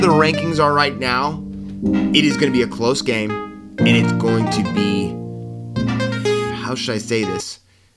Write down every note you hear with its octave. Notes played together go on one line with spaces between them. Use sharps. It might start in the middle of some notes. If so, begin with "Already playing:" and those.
Already playing: G2 D3 G3 A#3 D4
D#5
D5
G#2 G3 C4 D#4
A#4
G#4
A#2 F3 A#3 D4 C5
A#4
G4
D#4
G4
G#4
C5
G#4
A#2 G#3 C4 C5
D5
C5
A#4
G#4
G#4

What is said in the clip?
the rankings are right now, it is going to be a close game. And it's going to be, how should I say this?